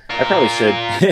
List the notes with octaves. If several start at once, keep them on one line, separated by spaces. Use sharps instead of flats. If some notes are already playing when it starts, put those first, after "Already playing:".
F4 A#4